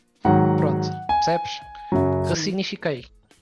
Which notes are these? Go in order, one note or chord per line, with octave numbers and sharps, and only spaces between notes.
G#2 D#3 F#3 F#5
G#5
F#2 C#3 F#3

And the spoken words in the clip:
pronto, percebes? Ressignifiquei.